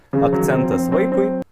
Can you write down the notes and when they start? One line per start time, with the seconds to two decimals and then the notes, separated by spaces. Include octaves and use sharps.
0.13 C#3 F3
0.33 F#3
0.39 D#3
0.52 C4
0.65 F3
0.72 C4
0.91 F#3 C4
1.12 C4